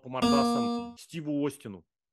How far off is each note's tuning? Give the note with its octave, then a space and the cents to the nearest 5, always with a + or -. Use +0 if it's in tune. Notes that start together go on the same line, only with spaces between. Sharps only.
A#3 +25